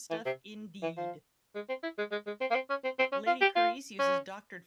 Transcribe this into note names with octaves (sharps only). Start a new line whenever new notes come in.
E3
C3
E3
F3
G#3
C4
E4
G#3
G#3
G#3
C4
A#3
C4
C#4
C4
C4
C#4
F4
G4
F4
C#4